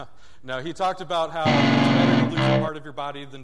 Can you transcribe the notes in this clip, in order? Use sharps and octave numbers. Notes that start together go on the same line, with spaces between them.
A#2 C#3
C2